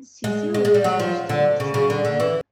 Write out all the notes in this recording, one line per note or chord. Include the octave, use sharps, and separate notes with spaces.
G#3
G#3
G#3
G3
F#3
F3
D3
C#3
C#3
D3
D3
E3